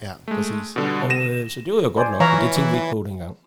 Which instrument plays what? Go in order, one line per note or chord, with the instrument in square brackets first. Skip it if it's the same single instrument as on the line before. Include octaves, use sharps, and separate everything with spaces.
[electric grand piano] G#3 A3
B2 D3 G3
A#6 D#7 E7
[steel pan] C5 D5 G#5
[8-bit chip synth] E3 [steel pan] C#5 F5 A#5